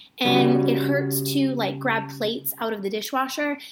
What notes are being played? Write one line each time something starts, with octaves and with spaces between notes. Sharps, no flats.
C#3 G3 F#4